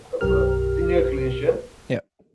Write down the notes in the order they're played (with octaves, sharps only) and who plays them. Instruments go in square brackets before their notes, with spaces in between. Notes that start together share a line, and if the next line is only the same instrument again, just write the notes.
[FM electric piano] B1 F#2 G4 A#4 F6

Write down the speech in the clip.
of a senior clinician. Yeah.